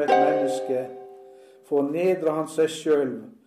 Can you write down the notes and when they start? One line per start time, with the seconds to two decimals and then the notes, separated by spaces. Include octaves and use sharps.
0.08 G4 C5 D#5 F#5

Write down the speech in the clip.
et menneske, fornedra han seg sjøl